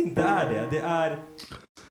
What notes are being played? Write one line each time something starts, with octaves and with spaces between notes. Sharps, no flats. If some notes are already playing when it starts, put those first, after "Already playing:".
D#3 E3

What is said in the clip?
inte är det. Det är